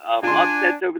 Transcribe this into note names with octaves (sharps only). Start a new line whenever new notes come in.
D4 F4 G#5 C6